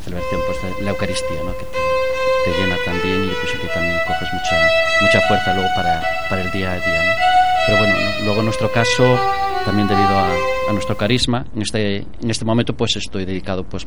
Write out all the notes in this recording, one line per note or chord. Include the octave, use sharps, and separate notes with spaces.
C5
C5
C5
C5
B4
A4
B4
E5
F#5
E5
E5
F#5
E5
E5
F#5
E5
D#5
C5
B4
G4
F#4
G4
C5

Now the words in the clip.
celebración pues, la Eucaristía, ¿no? Que te, te llena también y yo pienso que también coges mucha mucha fuerza luego para, para el día a día, ¿no? Pero bueno, no- luego en nuestro caso, también debido a, a nuestro carisma, en este, en este momento pues estoy dedicado pues